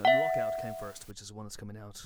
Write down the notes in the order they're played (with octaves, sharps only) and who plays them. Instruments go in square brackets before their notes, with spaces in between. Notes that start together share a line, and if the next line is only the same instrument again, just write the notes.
[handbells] E5 F#5